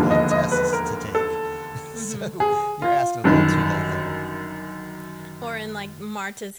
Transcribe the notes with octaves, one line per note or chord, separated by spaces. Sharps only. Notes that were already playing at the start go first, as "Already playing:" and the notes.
Already playing: E1 D#2 D3 F3 A#3
D#5
D#5
B4
A#4
A4
G#4
F4
G1 F#2 D#3